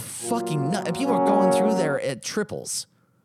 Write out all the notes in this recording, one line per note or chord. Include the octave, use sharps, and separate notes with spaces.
A#2 F#3 A#3 F4
C#3 F#3 A#3 C#4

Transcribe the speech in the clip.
Fucking nut. And people are going through there at triples